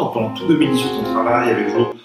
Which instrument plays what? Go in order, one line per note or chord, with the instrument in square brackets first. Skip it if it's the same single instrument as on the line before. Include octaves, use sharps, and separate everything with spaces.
[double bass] C4
[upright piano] A#4
[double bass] C4 [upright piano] G#4
[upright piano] F#4
[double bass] C4 [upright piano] F4
[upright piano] F#4
G#4
A#4
C5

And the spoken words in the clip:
Donc pendant tout 2018, on travaille avec Jo.